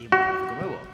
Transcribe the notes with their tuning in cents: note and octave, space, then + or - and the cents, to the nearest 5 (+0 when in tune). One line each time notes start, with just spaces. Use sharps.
F#4 +30